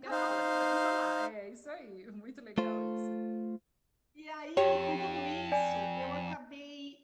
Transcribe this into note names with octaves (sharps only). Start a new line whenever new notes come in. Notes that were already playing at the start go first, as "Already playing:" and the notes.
D#4 C5 F5
A3 F4 C5
F2 G4 C#5 G5
D5 G#5